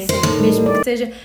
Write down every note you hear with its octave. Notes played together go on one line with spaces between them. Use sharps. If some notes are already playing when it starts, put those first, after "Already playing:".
C5
A2 D#3
G3
D5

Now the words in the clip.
Sim. Mesmo que esteja.